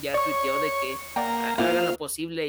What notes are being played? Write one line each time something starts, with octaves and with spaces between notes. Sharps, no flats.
C#5 D5 C#6
A#3 D5 F#5 G5
A#3 E4 F4 C5 F5